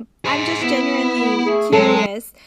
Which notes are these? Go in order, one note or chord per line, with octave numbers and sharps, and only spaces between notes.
G#4 C5
B3 E4
A3 G#4
F#3 G#3 C4 A4